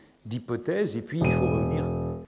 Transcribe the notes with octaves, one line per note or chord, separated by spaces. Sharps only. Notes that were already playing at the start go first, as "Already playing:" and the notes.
E1 D#7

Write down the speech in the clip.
d'hypothèses, et puis il faut revenir